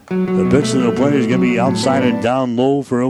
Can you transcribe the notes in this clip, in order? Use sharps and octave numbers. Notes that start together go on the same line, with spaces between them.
F#3
F#3
B2
A3
A3
B2
B2
F#3
F#3
A2
B3
D4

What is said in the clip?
The pitch to the plate is going to be outside and down low for a